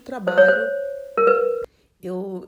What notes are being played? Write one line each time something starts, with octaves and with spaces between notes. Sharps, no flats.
C5
C#5
C5
A#4
B4